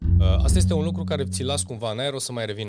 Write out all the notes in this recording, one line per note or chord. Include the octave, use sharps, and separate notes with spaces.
C2 F2
F#2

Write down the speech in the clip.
Uh, asta este un lucru care ți las cumva în aer, o să mai revin